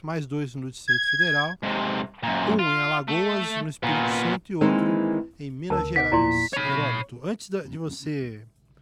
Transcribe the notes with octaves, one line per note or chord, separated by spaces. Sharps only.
G#6
G#2 C3
F#2 A#2
F4
A3
A#2 B3
D#3 E3 G#3 A#3 C4 D#4
D2 A#4 A5
D#4 F#5 D6 B6
E2 A#2 F3 E4 D5 C6
C#5 B5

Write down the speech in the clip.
Mais 2 no Distrito Federal. Um em Alagoas, no Espírito Santo e outro em Minas Gerais. Heródoto, antes de você